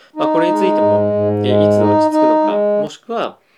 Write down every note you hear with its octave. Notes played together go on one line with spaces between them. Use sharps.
D#4
G#3
G#2
G#2
G#3
D#4
D#4
G#3